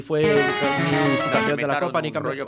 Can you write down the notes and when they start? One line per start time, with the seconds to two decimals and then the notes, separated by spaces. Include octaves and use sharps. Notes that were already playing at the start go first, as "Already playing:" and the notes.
0.24 G#3
0.37 F#4
0.48 G#4
0.64 C#4
0.78 E3
0.92 D#3
1.06 C#5
1.21 E5
1.34 A3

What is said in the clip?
fue ni su campeón de la Copa ni campeón.